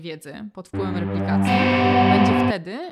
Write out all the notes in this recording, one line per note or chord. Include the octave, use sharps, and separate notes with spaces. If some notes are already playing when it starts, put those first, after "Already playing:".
G2
B3 G4 C5 F#5